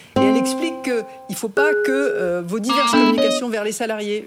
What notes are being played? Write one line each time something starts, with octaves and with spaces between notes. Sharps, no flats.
C4
G#4 F#6
A#3
B3 D4 E4 A4 E5
C#5 D#5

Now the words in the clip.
Et elle explique qu'il ne faut pas que euh, vos diverses communications vers les salariés,